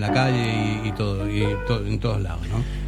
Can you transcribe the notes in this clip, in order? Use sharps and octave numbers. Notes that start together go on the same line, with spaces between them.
C2 D4 F#4 F5 F#5
D#4
A#4 B4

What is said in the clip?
la calle y, y todo, y to, en todos lados, ¿no?